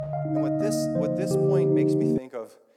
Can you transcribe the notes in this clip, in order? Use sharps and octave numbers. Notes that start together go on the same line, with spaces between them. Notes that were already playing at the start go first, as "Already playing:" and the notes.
Already playing: D3 D#5
F5
D#4
D#5
A#3 D#5
F3 C5
D3 G4
D#4
A#3